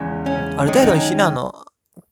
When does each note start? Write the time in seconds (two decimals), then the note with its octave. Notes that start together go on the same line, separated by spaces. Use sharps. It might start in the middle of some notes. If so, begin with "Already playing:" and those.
Already playing: E2 C#3 G#3
0.26 C#4
0.67 F#2 D#3 G#3 C#4
0.82 D#4
0.96 C#4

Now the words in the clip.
あ、ある程度、避難の、